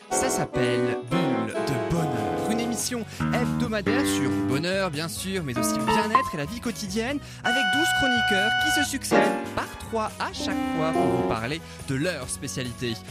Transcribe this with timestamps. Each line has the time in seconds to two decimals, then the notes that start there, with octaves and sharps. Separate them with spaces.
0.10 E2 G#2 D3 F#4 C5
0.53 B3 C4 D4 F#4
1.11 D#3 E3 F#3 A3 C4
1.54 F#3 G#3 A3 E4 F4
1.96 D3 E3 F3 G#3 B3 C4
3.20 D#2
3.87 G2
5.56 A3 D#4 D#6
5.87 A4 A#5 B5
6.15 C6
7.45 F#5
9.11 F3 G3 A#3 C#4 D4 F4
10.40 C4 D4
10.95 F#2 F4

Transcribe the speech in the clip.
Ça s'appelle Bulle de Bonheur, une émission hebdomadaire sur le bonheur bien sûr, mais aussi le bien-être et la vie quotidienne avec 12 chroniqueurs qui se succèdent par trois à chaque fois pour vous parler de leur spécialité.